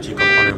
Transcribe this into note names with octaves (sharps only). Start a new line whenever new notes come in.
G4